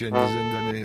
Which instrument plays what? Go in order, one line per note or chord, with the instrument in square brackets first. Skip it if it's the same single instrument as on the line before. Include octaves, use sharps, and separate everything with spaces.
[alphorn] B2 [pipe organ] A4